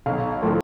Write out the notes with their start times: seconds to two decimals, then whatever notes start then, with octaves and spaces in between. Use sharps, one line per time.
0.06 B1 F5
0.42 A2 F3 A3